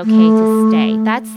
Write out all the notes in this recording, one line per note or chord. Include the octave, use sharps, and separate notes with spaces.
A3